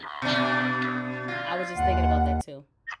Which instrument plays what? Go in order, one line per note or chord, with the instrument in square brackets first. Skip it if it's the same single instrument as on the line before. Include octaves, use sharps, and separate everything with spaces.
[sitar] B2 D4
F4
[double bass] D#2 [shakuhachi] F#5